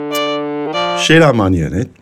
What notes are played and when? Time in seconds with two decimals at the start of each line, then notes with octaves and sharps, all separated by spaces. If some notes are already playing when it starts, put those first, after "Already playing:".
Already playing: D3
0.12 D5
0.66 D#3
0.73 F3 D5